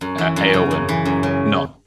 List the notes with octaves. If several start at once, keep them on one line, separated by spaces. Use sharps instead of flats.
F#2
E3
F#2
C#3
F#2
E3
F#2
C#3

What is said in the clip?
uh, Eowyn. No,